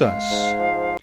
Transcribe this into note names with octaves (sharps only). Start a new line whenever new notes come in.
G#3 F5
G#2
F3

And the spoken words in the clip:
us.